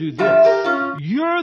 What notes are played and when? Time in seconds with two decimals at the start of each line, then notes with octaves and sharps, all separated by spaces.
0.18 D3 F3 G3 F4 E5
0.45 G4 A#4
0.64 C#4 F4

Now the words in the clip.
do this, you're